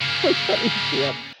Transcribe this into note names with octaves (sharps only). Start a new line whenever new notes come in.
C#3 A#3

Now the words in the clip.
sen insåg jag att